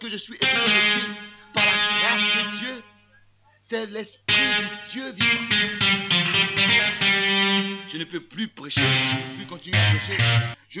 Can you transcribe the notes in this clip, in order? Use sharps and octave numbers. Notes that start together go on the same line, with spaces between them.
C4
A#3
G#3
G#3
G#3
A#3
G#3
G3
F3
G3
G3
A#3
G#3
G3
C#3
C3
G#2
A#2